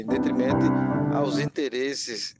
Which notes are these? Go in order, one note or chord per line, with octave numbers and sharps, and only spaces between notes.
C2 C3 G3 B3 D4
C2 C3 G3 B3 D4
D3 A3 D4
D3 A3